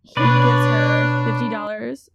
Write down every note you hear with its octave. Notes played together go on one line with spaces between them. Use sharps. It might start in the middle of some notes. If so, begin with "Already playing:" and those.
B2 D4 B4 C#5 D5